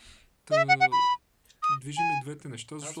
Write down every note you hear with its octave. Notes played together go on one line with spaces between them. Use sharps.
D#5
E5
F#5
F#5
B5
D#6
G#5